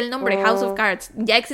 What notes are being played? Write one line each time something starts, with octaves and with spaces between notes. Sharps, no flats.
G3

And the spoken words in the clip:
el nombre House of Cards, ya